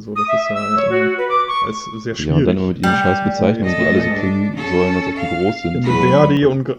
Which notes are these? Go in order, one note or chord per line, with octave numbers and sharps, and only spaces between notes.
D#6
E5
E5
E6
C#5
F#4
B4
D6
C#6
G3
A4 D#5
D4
C#4 A4
F5
F#3 B4